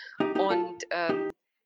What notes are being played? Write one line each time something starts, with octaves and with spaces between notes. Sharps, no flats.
D#4 G4
D#4 G4
F4 A4
D#4 G4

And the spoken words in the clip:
Und ähm,